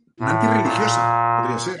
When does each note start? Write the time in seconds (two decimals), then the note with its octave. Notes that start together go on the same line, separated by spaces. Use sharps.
0.20 A2
0.63 A#2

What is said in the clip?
Nantis religiosa, podría ser.